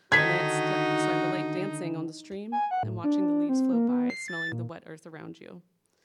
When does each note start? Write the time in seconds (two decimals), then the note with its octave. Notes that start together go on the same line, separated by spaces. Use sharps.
0.12 D3 D#3 D#4 F#4 G#6 B6
2.52 G#5
2.71 F#5
2.83 A2
3.04 D4
3.49 C4
3.73 A#3
3.88 B3
4.10 C7
4.28 A6
4.52 A#2